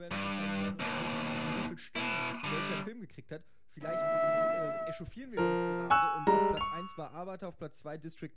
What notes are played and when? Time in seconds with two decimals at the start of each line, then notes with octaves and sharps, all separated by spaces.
0.11 G2
0.80 D#2 B2
1.96 B2 E4
2.44 D3 G3
3.86 E5
5.37 F3 A#4
5.90 G#5 C#6 E6 F#6
6.27 G3 G#3 A#5
6.57 C#6 F7